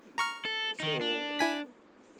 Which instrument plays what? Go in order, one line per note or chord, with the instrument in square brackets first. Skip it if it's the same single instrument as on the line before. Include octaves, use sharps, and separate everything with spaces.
[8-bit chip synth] A#5 C#6 F6
[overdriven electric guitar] A4
D#3 D#4
D4
[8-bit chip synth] E4 G#5 B6